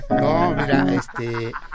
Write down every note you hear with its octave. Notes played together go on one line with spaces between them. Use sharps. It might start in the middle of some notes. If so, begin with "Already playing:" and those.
A#2 G#3 C#4 D#5 F#5
C#3 F#3 C#4